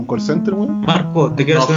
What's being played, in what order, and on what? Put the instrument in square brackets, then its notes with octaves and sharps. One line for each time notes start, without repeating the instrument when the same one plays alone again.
[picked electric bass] G#3
A3
G#3
G#3
F#3
E3
D#3
B2
C#3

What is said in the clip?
un call center, weón? Marco, te quiero No, hacer